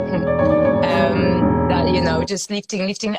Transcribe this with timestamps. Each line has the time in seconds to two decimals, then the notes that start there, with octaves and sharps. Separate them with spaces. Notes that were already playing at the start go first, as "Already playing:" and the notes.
Already playing: E1 C#5
0.14 E1
0.27 D5
0.39 D#2 C#5
0.50 D5
0.65 E1 C#5
0.91 G3
1.16 E1
1.42 E1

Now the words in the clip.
um, that, you know, just lifting, lifting.